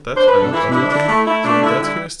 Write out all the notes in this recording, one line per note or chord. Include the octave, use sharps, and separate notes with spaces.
D4 C5
B4
D4
A4
E3 E4
D4 E4
D4
A3
A3 E4
A3 D4
D3 E4
G3 E4